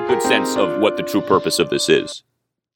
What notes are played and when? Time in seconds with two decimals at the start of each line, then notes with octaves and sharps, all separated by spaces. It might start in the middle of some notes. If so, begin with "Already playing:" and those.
Already playing: F4 G#4
0.09 G4 A#4
0.24 C4 D#4
0.56 D4 F4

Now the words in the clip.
good sense of what the true purpose of this is.